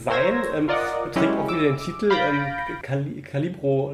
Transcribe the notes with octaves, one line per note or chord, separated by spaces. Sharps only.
A#4 C5 C#5 E6 G#6 A#6
F4 A#4 D5 D#5 F#5
F#3 G#3 C#4 E4 G4
D6 E6
F5 B5 G6 A6 A#6 D7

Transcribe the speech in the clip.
sein. Ähm, er trägt auch wieder den Titel ähm, Calibro